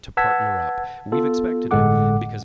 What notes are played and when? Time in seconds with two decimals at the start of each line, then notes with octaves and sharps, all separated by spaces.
0.17 B4 F#5 A5 E6 G#6 B6
1.12 B3 F4 A4
1.71 G1 A2 G#3 A4 F#5 D6